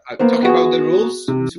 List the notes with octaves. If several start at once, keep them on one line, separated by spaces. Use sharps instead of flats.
A#3 B3 C5
B3 F#4 G#4
C3